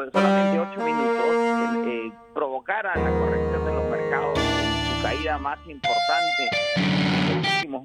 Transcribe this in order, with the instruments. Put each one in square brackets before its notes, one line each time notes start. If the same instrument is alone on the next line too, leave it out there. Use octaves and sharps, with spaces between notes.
[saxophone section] G3
A#3
[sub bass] D#2 [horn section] G#2 D#3 [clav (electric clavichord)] F3 G#3 B3
[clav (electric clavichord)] A1 E3 [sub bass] D2 [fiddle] D4 D5
[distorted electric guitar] F5
D5
F#2 D3
G4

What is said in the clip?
de solamente ocho minutos eh, provocara la corrección de los mercados en su caída más importante en los últimos